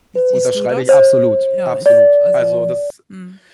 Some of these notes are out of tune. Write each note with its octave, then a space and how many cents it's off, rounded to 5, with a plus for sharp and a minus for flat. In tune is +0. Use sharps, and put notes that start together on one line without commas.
B4 +35
C5 +40
D5 -20